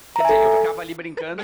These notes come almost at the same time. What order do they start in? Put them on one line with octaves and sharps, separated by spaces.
A#5 E5 G#5 A4